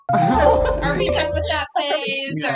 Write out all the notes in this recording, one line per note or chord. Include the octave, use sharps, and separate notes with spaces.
C3 F5
G5
D2 A5
D5
C5
G1
E3
C5
E2 D5
E2